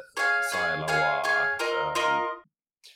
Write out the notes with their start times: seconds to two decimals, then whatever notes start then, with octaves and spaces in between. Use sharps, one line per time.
0.17 G#4 C#5 F5 G#5
0.52 G#4 C#5 F5 G#5
0.88 G#4 C#5 F5 G#5
1.24 G#4 C#5 F5 G#5
1.59 F4 A#4 D#5
1.95 F4 A#4 D#5